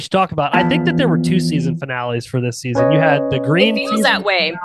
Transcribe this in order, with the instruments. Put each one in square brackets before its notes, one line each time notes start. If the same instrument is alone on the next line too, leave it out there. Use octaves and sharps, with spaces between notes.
[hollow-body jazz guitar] E2 F3 B3 A5
[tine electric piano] C#4 B4 C#5 D#5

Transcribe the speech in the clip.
should talk about, I think that there were two season finales for this season. You had the green It feels season that way.